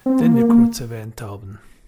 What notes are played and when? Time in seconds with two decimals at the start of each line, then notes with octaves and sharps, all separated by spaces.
0.06 C4
0.20 A#3
0.34 A#3
0.49 A#3